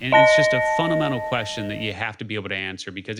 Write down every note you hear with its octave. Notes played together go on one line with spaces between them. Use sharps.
D#5 A5 A#6